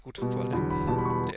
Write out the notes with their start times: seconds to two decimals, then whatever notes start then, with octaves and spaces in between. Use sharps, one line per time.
0.18 B2 G3
0.53 E2 D3 F#3 B5
0.70 B5
0.87 E2 B2 G3 A5
0.98 B5
1.05 C#6
1.10 B5